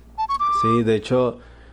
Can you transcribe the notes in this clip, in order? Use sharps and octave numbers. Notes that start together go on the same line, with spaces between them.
A5
C#6
D6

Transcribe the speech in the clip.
Sí, de hecho,